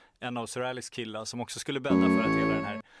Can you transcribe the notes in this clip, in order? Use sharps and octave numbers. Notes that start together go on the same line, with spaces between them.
F#2 A3 C#5
A1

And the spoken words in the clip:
en av Sir Alex killar som också skulle bädda för att hela den här